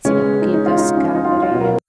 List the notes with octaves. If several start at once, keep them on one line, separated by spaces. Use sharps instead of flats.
C#3 G#3 B3 C#4
D#4
D#4
F4
D#4
C#4
D#4
F4
D#4
F4
B2 F#3 B3 F#4
A#4